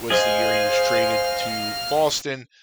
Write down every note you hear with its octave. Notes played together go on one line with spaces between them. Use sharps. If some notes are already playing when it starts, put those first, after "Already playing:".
G#4 C5 D#5 F5 F6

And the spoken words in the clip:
was the year he was traded to Boston.